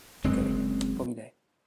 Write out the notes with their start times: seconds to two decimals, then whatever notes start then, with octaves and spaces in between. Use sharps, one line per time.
0.24 F#1 F#2 G#3 C4